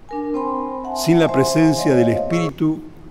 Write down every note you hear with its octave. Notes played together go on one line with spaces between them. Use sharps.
D4 A#4 G#5
C4 C5 G5 B5 C6
E5 F#5 G#5 A5
C5 E5 G#5 C6
A3 C5 C#5 D#5 F5
G#4 C#6 E6